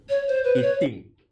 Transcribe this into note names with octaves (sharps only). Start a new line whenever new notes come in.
C#5
C5
B4
C#5